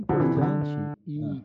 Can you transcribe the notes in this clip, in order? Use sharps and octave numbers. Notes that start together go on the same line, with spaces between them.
D3 F3
C3 E3
C3
E3
D3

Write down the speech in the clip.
importante, e, ah.